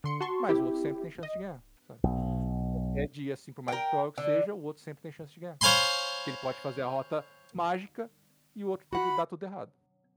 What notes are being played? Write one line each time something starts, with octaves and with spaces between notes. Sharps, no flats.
D3 C6 C#7
F#4 A5 C6 C#6
C4 E4 G4
D#5
B1
A#4 G5
D3
C5 C#5 F5 G#5 B5 C6
F#4 F#5 B5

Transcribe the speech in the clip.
mas o outro sempre tem chance de ganhar, sabe? Uhum. Qualquer dia, assim, por mais improvável que seja, o outro sempre tem chance de ganhar. Porque ele pode fazer a rota mágica e o outro dá tudo errado.